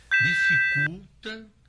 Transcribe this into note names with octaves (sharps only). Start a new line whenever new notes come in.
G6 B6 E7